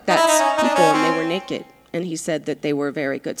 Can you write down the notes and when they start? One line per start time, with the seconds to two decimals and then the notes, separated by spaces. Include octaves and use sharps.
0.09 D#4
0.15 E4
0.27 D#4
0.40 C#4
0.57 D#4
0.63 D4
0.75 C#4
0.93 C4